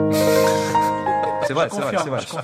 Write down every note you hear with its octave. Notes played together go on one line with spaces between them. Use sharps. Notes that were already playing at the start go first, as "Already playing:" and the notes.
Already playing: G#2 D#3 A#4
D#5
C5
A#4
C5
A#5
A#5
G#5